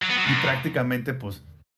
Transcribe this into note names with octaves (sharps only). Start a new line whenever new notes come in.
F#3
B3
F#3
F#2